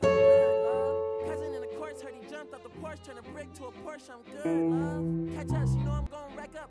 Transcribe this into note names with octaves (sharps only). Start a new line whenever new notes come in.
A4 C#5
E3
C2